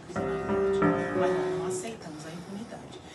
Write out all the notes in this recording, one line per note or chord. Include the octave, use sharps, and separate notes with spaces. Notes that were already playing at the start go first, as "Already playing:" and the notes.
C2
G3
A#1
F#3